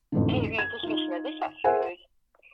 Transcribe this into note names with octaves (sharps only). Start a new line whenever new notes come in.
A1 F2 G#2 D3
G#6
D#4 F4
G#4 A#4 C5 E5 F#5 G#5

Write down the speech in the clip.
eben sich nicht mehr sicher fühlt